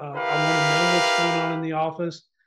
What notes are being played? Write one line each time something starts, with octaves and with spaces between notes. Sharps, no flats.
E4 G4 A#4 B4 F5